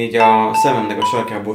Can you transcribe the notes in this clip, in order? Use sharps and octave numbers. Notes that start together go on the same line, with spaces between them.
A5
A5
B5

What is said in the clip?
így a szememnek a sarkából